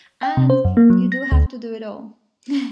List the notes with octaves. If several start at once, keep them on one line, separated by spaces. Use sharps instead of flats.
G5
C3
C5
F#2
A#3
F#3
A#6
D2